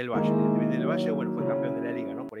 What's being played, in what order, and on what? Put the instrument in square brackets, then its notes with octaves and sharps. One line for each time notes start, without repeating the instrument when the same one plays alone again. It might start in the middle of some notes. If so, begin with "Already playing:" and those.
[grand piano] D#3 A#3 E4 [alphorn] G#3
[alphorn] F#3
[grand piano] C#3 F#3 C#4 E4